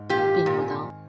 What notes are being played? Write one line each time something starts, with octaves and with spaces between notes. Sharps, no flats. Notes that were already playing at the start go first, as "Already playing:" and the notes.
A#2 G4
A#2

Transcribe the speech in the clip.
别扭到